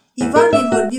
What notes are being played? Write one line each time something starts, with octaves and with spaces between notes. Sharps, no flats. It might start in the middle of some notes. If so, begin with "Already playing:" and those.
E2
A#4
E5
F#4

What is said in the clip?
Ivan îi vorbi